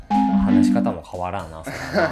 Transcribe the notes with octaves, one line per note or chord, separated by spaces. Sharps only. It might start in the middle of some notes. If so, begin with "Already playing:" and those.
G#3 C4 G#5
G3
B3 D4
G3